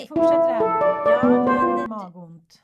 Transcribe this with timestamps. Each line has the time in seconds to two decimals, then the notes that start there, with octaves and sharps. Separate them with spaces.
0.16 E4
0.60 A4
0.81 D5
1.06 D5
1.23 B3
1.47 C5
1.62 F4